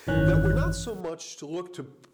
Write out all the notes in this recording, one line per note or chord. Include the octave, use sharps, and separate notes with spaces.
G#1 F#2 D#3 E3 C#4 F#6